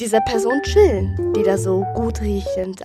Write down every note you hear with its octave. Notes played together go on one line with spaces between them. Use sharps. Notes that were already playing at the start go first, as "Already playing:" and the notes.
G5
G4
A6
D#2
F#2
F4
A4
A2
F#5
D#2
D2
C#5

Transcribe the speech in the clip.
dieser Person chillen, die da so gut riechend